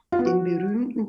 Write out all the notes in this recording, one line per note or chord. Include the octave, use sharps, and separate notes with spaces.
F4
B3
F#4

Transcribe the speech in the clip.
den berühmten